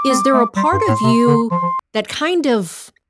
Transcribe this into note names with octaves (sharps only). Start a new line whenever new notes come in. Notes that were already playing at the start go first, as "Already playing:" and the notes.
Already playing: D6
C4
A3
G3 C6
G2
A2
C3
D3
F3 C6
F3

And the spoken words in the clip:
Is there a part of you that kind of